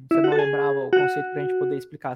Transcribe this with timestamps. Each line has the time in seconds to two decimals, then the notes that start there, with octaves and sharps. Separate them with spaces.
0.11 E4
0.24 F#4
0.32 A4
0.39 G#4
0.93 F#4